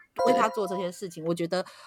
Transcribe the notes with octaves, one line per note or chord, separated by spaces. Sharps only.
C5 F5 B5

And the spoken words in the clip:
为他做这些事情，我觉得